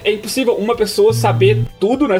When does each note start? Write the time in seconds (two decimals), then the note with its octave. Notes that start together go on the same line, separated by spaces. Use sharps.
1.10 A#2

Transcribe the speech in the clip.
É impossível uma pessoa saber tudo, né?